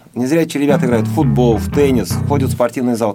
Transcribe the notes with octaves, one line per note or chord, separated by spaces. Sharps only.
E3 G3
A2 F#3
C#2 C#3
E2 G3
B1 E2 G#2 F3
F#2 B2 D#3 A3